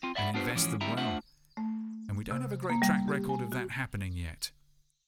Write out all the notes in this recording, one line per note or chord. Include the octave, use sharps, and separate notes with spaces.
C4 F4
D5 E5 F#5 B5
B3 D4 F4 G4 B4 C5
G#2 E3 F3 C#4
D3 G3 C4 E4 E5 A#5
A3 D4 F4 C5 E5 F#5
A3
C3
A#3
G3
G4
G#5
F#4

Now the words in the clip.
and invest them well. And we don't have a great track record of that happening yet.